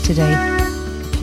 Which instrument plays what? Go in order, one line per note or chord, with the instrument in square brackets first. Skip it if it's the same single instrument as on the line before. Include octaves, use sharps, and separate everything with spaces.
[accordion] F#4